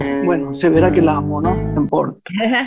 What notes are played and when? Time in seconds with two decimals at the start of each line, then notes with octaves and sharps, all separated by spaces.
0.01 C#3
0.75 G1 G2 D3
1.44 G#1 A3